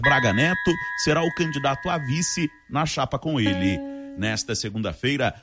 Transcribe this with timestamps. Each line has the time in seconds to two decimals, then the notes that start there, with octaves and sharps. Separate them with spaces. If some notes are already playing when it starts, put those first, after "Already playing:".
0.04 B5 G#6 A#6 B6
3.46 C#4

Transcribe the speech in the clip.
Braga Neto será o candidato a vice na chapa com ele. Nesta segunda-feira,